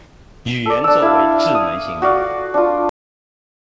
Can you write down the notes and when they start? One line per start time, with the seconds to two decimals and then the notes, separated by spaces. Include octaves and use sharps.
0.66 A4 D5
0.84 D4 E6
1.02 E4 F5
1.55 D#6
2.02 F#4 D5 F5
2.54 D4 F4